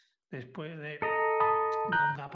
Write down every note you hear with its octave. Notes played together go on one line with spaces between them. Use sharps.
A4 D#5 A#5
A5 B5 D#6
A#5 F#6 G6